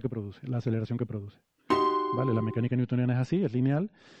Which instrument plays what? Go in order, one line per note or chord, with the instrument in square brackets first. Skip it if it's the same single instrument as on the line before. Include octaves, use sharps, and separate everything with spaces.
[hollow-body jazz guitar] D#4 F#4 G4 [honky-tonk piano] C6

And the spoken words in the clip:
que produce, la aceleración que produce. ¿Vale? La mecánica newtoniana es así, es lineal,